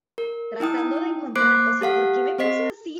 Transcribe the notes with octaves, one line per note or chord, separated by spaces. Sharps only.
A#4
D#4 E4 G5 D#6
A#3 C5 D6 F#6 C7 D7
G4 A4 F5 F#5
C4 C5 D#5 B6 C7